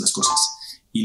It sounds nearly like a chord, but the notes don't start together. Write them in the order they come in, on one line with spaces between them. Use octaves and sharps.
D6 C6 A5